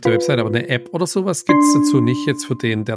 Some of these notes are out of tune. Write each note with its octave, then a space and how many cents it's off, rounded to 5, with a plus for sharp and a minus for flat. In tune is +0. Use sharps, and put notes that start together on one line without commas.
F4 +0 B4 +10
D4 +0 C6 +0